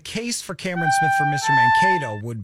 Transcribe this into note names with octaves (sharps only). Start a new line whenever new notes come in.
G5
A5